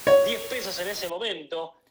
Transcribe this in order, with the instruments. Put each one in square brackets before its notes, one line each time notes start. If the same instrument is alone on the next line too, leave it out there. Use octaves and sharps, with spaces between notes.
[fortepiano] C#5